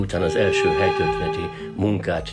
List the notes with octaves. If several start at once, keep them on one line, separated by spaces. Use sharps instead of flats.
G4 G#5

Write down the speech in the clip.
után az első helytörténeti munkát